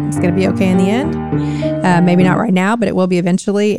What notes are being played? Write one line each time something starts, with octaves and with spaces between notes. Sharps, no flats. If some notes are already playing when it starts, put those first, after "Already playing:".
Already playing: F2 D3
G2
A#2
G3
D#2
D3
D#4
D#3
D3